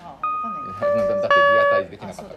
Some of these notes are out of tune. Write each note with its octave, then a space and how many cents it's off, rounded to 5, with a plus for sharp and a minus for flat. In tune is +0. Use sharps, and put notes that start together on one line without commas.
D#6 -5
D5 -15
C#5 +45